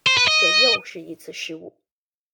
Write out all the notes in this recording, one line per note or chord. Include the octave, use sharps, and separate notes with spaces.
C5
B4
D#5